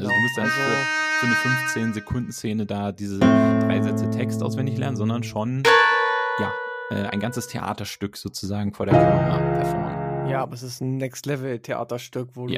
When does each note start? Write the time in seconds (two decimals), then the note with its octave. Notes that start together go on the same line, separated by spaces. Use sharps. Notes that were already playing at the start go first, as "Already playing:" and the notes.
0.09 A#5
0.44 D#4
3.21 A2 C4
5.65 A#4 B4 C#5 A5
8.91 C#2 E3 D#5 F5